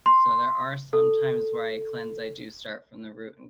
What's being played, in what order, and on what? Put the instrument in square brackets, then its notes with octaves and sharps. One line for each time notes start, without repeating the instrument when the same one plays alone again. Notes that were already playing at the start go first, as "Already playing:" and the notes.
[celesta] C6
A4